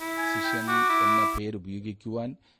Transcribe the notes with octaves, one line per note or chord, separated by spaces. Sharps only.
E4
G#5
G5
F#4 D6
E4